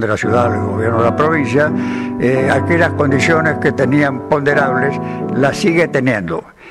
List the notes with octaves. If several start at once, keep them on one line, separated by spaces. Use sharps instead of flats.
G2 F#3 B3 F#4
A2 F#3 B3 E4
B2 G3 D4
G2 D3 G3 C4 E4
A2 F#3 B3 F#4 A4
G3 D4 A4
A2 E3 G3 B3 F#4
D3 F#3 A3